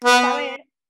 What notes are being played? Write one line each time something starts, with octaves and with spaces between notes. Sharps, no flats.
B3